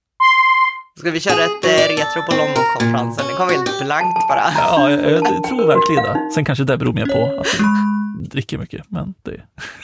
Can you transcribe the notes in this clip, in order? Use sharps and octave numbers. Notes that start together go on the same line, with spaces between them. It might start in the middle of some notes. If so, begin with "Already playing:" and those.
C6
G#4
F#3
D5
A4
C4
A#4
A#2
C#4
F#4
G4
A5
A5
G#5
A#5
D4
A#4
A5
G5
A#4
F#4
F5
D#4
C#4 C#5
G#3 B5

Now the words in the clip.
Ska vi köra ett eh, retro på Londonkonferensen? Det kommer helt blankt bara. Ja, jag, jag tror verkligen det. Sen kanske det beror mer på att vi dricker mycket, men det är